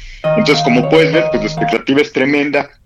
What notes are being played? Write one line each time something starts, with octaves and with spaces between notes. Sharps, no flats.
D#3 D#5
F5
D#3
C#5
D#3 D#5
D#3 F5